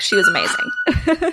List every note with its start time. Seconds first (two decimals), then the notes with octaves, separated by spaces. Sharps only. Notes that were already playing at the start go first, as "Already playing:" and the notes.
0.12 F#6
0.24 F6
0.35 D#6
0.47 F#6